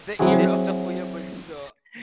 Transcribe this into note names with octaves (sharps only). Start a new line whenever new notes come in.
F#3 C4 E4 F#4 G#4